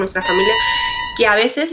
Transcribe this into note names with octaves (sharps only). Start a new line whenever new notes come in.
A#5 B5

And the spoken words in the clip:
nuestra familia, que a veces,